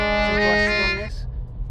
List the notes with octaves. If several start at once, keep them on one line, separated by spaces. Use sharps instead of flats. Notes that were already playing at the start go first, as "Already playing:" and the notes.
Already playing: G#3 D4
D#4
F4